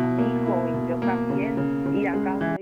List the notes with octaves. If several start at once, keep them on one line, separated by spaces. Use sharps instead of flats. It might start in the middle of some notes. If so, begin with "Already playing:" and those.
Already playing: B2 E4
A#3
E4
B2
A#3
C#3
C#3
C#3
G#3
E3